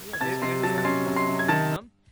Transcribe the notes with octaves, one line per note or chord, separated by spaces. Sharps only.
G#6
C3 A5 A6
C3 C6 C7
F#3 A5 A6
A6
C#4 C6 C7
C3
C6 C7
C3
G#6
D#3 A5 A6